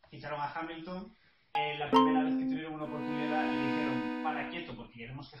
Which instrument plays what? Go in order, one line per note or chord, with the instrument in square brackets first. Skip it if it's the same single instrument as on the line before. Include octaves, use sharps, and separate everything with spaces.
[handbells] G#5
[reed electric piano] C4 [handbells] A4 A#5 C6
[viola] B3 D#4